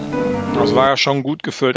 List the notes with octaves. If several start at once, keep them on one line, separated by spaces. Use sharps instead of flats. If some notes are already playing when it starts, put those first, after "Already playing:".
Already playing: D3
B3 B4
G2
A#3 A#4
D3
G#3 G#4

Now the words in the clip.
Es war ja schon gut gefüllt.